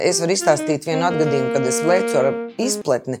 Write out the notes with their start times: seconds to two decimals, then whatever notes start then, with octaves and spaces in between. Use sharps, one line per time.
0.09 G4
0.41 F4
0.58 D#4
0.92 C4
1.10 A#3
1.25 A#3
2.62 G#3